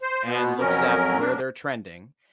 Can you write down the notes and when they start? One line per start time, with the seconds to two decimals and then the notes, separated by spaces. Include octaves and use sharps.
0.01 C5
0.27 B2 B3
0.59 F2 F#3 C#4 A#4
1.20 D4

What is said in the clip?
and looks at where they're trending